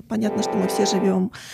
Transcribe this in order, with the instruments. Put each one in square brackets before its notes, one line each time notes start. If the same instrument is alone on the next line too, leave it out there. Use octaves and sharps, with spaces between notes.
[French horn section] C3 F3 G3 B3 G#4 A4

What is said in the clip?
Понятно, что мы все живем